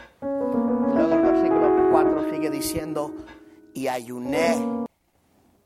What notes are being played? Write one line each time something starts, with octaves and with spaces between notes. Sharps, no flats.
C#4
B3
A#3
B3
C#4
E4
E4
F#4
G#4
F#4
F#4
E4
D#4
C#4
B3
A#3
B3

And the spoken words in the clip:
Y luego el versículo 4 sigue diciendo, y ayuné